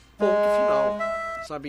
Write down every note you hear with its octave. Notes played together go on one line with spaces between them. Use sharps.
G#3
E5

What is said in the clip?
ponto final, sabe?